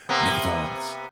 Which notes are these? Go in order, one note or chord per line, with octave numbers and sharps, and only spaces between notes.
C3 A#3 B3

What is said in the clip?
McDonald's.